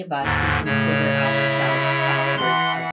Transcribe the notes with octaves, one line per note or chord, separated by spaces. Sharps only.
D#2 G#2 D3
A2 C#3 C#5
E4
E3 F#5 C6 F#6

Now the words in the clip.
of us who consider ourselves followers of